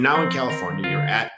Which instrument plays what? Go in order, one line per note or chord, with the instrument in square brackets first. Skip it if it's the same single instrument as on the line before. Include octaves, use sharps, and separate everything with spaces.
[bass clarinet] F3 [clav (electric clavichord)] C4
[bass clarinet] D#3 [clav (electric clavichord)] A#4
[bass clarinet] D3 [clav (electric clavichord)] F4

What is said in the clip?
now in California. You're at